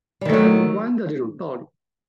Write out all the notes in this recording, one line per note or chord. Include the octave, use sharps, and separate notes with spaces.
D#3 F#3 G3 A3